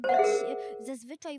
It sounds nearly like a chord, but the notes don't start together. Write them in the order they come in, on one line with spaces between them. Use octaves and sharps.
C5 F#5 E5 G#4 A#4